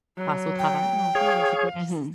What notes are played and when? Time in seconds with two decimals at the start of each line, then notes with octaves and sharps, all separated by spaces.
0.17 F#3
0.59 G5
1.15 G#4 C#5 F5